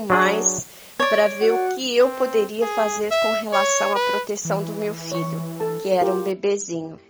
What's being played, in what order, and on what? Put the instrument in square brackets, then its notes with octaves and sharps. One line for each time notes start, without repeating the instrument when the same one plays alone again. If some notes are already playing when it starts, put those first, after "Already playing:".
[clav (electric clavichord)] F#3 D4 G#4
[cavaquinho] C#5 D5
[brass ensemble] F#4 F#5
[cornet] C4
G#4
E5
C#5
B4
[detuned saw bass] E3
[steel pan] C#5 C#6
A4 A5
F4 G4 A#4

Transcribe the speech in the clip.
mais, para ver o que eu poderia fazer com relação à proteção do meu filho, que era um bebezinho.